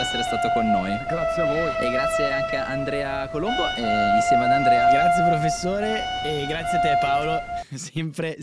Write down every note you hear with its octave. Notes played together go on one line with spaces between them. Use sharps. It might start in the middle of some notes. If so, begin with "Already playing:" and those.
Already playing: F#5
F5
E5
F#5
F5
F#5
F5